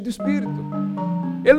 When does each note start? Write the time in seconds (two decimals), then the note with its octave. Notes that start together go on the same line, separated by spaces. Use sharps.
0.20 G3
0.25 D4
0.46 D3
0.72 G3 D4
0.97 F3 A#5
1.23 C4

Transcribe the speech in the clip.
do Espírito. Ele